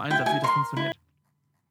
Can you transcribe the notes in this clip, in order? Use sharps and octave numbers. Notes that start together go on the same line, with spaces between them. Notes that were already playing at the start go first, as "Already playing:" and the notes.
E4 G5
G#5
A#4 C6
E4